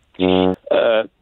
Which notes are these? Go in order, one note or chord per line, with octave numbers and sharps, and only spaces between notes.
F#2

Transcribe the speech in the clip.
Euh,